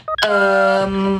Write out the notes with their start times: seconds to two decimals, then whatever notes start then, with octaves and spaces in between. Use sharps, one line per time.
0.08 D#5
0.18 G#6
0.29 F5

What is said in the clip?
em,